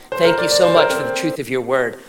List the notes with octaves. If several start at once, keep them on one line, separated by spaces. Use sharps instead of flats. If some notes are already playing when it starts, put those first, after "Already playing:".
C5
A#4
D5
D5
C5
A#4
C4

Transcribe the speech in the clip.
thank you so much for the truth of your word.